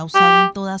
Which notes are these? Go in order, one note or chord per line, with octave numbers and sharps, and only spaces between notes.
G4